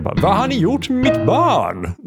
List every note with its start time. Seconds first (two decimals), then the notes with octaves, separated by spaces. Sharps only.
0.17 F2 D#3 E3
1.03 A#2 E4 D#5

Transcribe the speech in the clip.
bara, Vad har ni gjort med mitt barn?